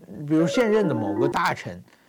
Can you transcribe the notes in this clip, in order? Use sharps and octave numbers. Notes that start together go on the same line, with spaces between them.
C#5
B4
F#4
D#4
C#4
D#4
F4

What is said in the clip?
比如现任的某个大臣，